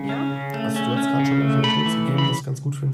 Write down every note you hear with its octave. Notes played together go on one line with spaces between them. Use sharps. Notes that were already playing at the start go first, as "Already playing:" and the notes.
Already playing: C#3
C#4
C#3
A3
C#4
C#4
C#3
A3
A3 B5
E3
C#3
B5